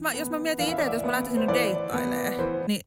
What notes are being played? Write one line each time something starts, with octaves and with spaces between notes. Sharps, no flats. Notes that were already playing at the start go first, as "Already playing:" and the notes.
Already playing: E3
B3
E3 F5
E5
D5
E5
B3
C5
E3 D5
B3
E3 C5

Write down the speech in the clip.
mä, jos mä mietin itse, että jos mä lähtisin nyt deittailee, niin